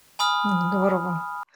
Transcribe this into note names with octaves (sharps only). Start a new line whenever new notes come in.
G#5 B5 D#6 F6